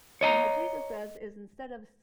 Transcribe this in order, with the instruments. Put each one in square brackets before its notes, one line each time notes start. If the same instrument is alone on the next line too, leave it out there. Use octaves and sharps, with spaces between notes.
[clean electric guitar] C#5 D#5 A5 A#5